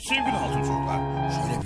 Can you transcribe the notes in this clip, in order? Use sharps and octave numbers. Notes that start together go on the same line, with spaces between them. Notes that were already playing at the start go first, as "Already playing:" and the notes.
A5
G#5
C#2 G5
C#3 G#5
C#3 A#5
C#3 G5
E3 G5
G#5
E3